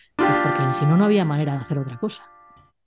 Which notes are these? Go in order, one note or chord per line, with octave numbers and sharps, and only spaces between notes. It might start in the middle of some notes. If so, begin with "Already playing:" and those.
D4 F4 G4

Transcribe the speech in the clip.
Pues porque si no, no había manera de hacer otra cosa.